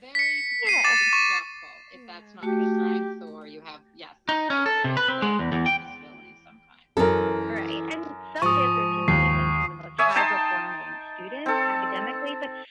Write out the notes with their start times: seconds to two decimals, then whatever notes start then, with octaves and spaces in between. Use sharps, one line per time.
0.15 B6 C#7
0.67 C7 D#7
0.84 D6 A6 E7
1.13 C#6
2.43 A3 F#4 G4
4.29 D#4
4.50 C#4
4.66 A4
4.84 C3
4.97 B4
5.08 C4
5.22 G#3
5.39 E2
5.52 E2
5.66 G5
6.97 F#2 E3 A4 A#4
8.42 G#2 F3 C#6 D#6
9.08 D#2 C7
9.98 C#5 E5 G#5 D#6
10.16 D#4 G5 A5 C6
11.46 C4 A4